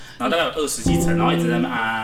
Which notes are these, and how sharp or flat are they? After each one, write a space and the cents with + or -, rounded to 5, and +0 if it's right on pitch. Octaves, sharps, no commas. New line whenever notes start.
E3 +45 C4 +0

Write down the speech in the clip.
然后大概有二十几层，然后一直在那啊。